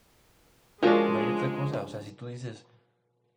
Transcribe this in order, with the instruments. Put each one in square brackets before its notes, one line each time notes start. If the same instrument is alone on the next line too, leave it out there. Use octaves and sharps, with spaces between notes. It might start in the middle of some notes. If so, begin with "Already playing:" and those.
[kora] F3 C#4 D4 [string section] G#3 [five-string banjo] F4 F#4 A#4